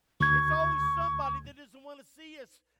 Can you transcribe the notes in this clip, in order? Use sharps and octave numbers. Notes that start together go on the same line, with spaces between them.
D2 C#6 G#6